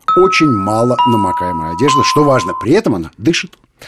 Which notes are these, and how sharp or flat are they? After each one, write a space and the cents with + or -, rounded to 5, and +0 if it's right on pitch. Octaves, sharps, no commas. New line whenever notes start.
E6 -35
B5 -25
C6 -20